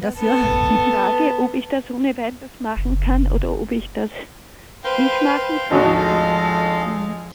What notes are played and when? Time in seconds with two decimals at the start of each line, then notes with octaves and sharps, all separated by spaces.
0.18 B3 A4
2.77 F#1
4.84 B4 C5 F5 G5 C6
5.71 G#1 D2 F3 G#3 F#4 A4 D#5 F5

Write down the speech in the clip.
dafür? Ich frage, ob ich das ohne weiteres machen kann oder ob ich das nicht machen soll. Mhm.